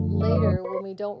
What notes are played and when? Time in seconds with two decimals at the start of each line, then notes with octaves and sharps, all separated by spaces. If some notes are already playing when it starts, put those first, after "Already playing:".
Already playing: F#2 D3 F3 A3
0.21 D5 E5
0.36 C#5 D#5
0.64 B4 C#5
0.73 C5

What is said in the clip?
later, when we don't